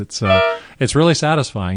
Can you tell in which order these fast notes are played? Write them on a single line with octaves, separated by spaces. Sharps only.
D5 E5 A#4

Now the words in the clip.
It's uh, it's really satisfying.